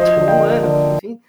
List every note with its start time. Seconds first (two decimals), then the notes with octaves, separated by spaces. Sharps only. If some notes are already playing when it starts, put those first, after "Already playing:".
Already playing: F3 C5 D#5
0.16 D3
0.28 D#5 G5
0.40 A#3
0.63 D3